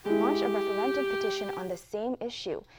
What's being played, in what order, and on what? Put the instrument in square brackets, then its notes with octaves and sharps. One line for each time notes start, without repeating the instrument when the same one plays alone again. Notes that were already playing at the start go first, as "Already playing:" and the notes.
[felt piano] G#3 E4 [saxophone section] G4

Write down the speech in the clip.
launched a referendum petition on the same issue,